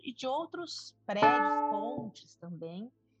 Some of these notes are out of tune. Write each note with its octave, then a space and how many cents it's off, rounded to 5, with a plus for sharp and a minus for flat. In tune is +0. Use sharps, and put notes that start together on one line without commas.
D4 +0 A4 -30 A5 -30